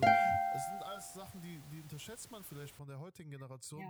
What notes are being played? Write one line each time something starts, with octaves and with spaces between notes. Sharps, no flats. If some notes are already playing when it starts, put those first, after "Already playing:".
F5 G5